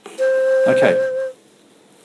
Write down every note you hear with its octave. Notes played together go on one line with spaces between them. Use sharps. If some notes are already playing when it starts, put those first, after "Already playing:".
C5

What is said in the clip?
Okay.